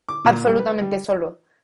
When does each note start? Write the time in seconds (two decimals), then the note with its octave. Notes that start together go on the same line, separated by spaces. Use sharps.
0.09 D6
0.25 A#2
0.47 G3
0.59 B4
0.81 G3